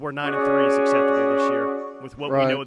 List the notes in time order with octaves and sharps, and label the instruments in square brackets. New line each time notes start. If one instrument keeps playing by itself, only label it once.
[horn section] C#4 F#4 G#4 D5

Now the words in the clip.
where nine and three is acceptable this year with what Right. we know of